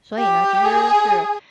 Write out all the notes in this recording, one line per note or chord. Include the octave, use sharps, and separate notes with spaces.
G4
G#4